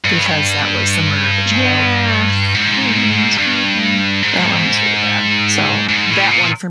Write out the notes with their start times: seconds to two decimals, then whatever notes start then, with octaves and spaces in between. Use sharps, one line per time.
0.04 G2
2.55 G#2
3.38 G2
4.22 G#2
5.89 G#2
6.10 A2
6.31 A#2